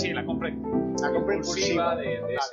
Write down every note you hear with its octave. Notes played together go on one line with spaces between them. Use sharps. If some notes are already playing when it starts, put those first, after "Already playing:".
Already playing: G1 F#2 D3 E4 G4
D2 C3 E3
A4
C2 C3 E3 E4 G4
A4 C5
A4 C5
D2 D3
F#1 E2 B2 B4 D5
C5 E5
A1 A2 E3 B4 D5
D5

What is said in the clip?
Sí, la compra la compra impulsiva, de, de Claro.